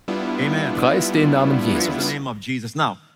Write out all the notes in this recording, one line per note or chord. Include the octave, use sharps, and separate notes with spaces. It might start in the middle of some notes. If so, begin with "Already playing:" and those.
G3 B3 D4 E4 F4